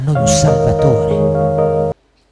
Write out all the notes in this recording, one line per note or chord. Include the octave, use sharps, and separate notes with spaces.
F2 D#3 G#3 C#5 F5
A#4 D#5
A#4 D#5
F2 D#3 G#3 G#4 C#5
C#5 F5
A#4 D#5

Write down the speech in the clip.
noi un Salvatore.